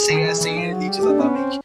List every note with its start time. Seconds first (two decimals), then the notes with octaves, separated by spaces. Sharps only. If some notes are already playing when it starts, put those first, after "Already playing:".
Already playing: G#4
0.10 D#3
0.25 E3
0.41 E3
0.57 F3
0.72 F#3
0.88 G3
0.98 A3 G4
1.09 D4
1.19 B3 C#4
1.35 C4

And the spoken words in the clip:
sem, é, sem É. Elite, exatamente.